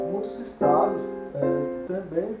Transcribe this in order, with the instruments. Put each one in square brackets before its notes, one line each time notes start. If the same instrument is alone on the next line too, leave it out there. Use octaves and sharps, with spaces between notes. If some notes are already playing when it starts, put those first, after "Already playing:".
Already playing: [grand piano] C4 G4 D5 F5
G3 C4 F4 G#4 C5
C4 F4 C5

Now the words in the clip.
muitos estados é, também